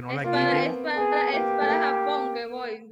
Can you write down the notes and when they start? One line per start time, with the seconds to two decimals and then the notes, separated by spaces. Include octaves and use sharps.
0.24 A#3 F4
0.42 C4
0.49 B3
0.96 B3 G#4
1.33 A#3 G4
1.61 A3
1.70 A#3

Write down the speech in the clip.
no la para, es, para, es para Japón que voy.